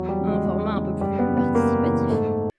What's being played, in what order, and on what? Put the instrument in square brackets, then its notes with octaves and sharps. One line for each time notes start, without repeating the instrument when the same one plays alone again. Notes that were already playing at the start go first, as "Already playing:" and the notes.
Already playing: [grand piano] E2 F#3
G3
C#3 E3
G#3
E2 G3
C#3 E3
F#2 G3
B3
C#3 E3
B3
F#2 A#3
C#3 E3
G#2 A3